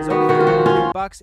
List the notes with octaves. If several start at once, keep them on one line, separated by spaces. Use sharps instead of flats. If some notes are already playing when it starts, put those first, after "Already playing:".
Already playing: D#3 D#4
B3 F#4
D#3 F#4
F4
F3 F#4
C#4 F4